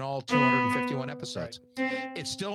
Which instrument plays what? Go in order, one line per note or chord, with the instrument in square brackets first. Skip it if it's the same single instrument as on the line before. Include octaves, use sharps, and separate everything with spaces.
[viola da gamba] B3
C4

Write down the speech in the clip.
all 251 episodes. It's still